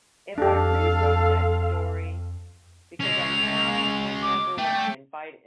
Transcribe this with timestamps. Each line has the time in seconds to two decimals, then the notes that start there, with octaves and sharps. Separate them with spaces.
0.38 F2 D4 G4 A4 F5
3.01 G#3 C#4 F7
4.22 D6
4.58 A3 G5